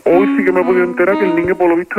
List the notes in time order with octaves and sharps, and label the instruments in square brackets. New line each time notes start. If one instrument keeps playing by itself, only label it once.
[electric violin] C#4
B3
D#4